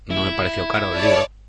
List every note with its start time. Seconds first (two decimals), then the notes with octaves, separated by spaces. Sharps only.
0.10 E4
0.89 C#5 D5 A5